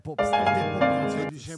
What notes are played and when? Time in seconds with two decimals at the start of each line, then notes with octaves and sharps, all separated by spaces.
0.18 G#3 D5 F5
0.33 F5 G#5
0.39 G2
0.46 F5 G#5
0.60 D#3
0.81 C4 D5 F5
1.02 G#3